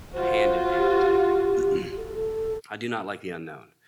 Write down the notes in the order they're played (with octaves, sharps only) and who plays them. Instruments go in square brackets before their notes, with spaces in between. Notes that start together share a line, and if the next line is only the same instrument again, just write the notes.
[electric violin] F4 F#4 [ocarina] C5
[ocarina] G4
A4